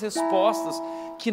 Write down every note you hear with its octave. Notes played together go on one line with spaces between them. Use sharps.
E4 E5 G#5 A#5 B5